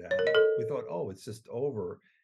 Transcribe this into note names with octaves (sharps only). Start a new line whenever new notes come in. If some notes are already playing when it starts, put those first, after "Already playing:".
C#5
A#4
D#5
A4